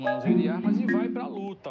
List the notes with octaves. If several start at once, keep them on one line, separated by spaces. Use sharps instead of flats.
D5 D#5 G#5 D#6 G#6
F3 F#3 A3 A#3 F4 F#4
G3 A3 C#4
A#3 C4 F4 G#6 A#6